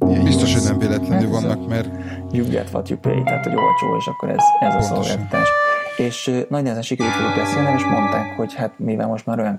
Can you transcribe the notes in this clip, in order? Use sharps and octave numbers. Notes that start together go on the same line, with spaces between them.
F#2 C3 A#3
C2
F5
B5
G#5
F5
D5
G2 C#4 D4 G#5 D6 B6